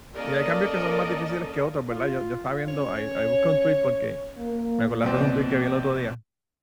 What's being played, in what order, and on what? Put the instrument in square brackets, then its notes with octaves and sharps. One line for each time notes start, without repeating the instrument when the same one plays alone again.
[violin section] A#3 C#4 A4 [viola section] A#4 D5 D#5
[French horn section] F4
[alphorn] C#4 [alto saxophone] C#5
[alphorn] A#3
[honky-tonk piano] A#1 B2 C4 D5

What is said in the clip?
Y hay cambios que son más difíciles que otros, ¿verdad? Yo, yo estaba viendo, ahí, ahí busqué un tweet porque me acordaste de un tweet que vi el otro día.